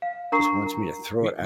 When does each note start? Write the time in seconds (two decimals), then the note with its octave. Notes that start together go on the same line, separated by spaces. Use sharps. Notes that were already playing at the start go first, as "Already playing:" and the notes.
0.02 F5
0.32 D4 A#4 A#5 C#6 C7
0.66 A#5